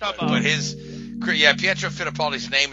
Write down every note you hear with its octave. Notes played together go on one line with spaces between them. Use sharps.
D3 G3 A#3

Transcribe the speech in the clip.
talking but, about. But his yeah, Pietro Fittipaldi's name